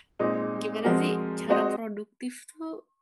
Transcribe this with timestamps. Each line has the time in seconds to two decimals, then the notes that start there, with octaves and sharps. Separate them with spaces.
0.19 A#2 G#3 C4 D#4
0.84 F3 G#3 C4 F#4 A#4
1.49 G#3 C4 F#4 C5 D#5